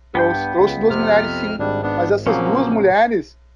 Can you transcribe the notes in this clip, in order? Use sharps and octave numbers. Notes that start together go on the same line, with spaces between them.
G2 B3 G5 G6
C#2
F2 C3 F6
G#1 G3 D4
B3 D4
A#2 C#3 F3 F#3 A#3 C4 C#4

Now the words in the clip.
trouxe, trouxe duas mulheres, sim. Mas essas duas mulheres